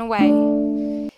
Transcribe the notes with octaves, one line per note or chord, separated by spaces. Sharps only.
A3 D4